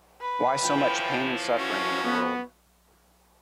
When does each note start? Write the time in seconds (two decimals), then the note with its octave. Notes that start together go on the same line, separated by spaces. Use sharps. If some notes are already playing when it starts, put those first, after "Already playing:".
0.21 B4
0.65 A2 E3 F3 G5
1.58 C#4 F#4
2.04 B3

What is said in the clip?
why so much pain and suffering in the world?